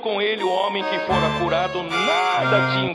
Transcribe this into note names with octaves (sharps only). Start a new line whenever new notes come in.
A#5
D#4 C#5
D2 D3 C5 A5
C#5
G#4 F5 F#5 D6
C3 A#4 F5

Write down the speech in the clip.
com ele o homem que fora curado, nada tinham